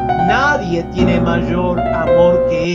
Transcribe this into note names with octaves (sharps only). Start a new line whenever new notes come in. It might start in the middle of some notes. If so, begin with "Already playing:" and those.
Already playing: C#2 B2 G5
F#5
G5
F#5
B1 A#2 G3
F5
E5
C5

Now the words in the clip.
Nadie tiene mayor amor que